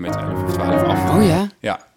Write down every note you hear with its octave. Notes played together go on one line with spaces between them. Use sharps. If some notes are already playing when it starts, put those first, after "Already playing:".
G#1 D#4
F#2
F3
C#4
G#1 D#4
F4
F#2 F#4
G#1